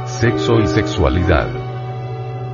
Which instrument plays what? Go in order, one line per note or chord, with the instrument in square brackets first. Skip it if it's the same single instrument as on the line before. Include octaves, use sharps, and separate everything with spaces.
[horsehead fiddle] D#4 [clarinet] G4
[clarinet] F4